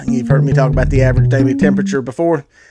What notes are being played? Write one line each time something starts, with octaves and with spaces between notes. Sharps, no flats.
A#3
D3
D3
E1
B2
B2
C#4
G3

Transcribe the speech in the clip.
You've heard me talk about the average daily temperature before.